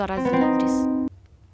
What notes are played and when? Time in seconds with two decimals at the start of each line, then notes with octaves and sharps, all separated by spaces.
0.17 C4
0.25 B3
0.33 C4
0.41 D#4